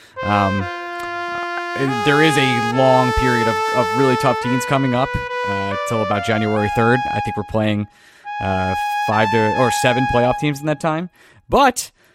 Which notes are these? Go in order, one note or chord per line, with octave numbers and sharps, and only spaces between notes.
C5
F4
G#4
A4
B4
B4
D5
F5
G#5
G#5
A5
G#5